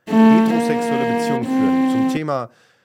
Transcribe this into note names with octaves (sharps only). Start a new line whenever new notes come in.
A3
A#3
C4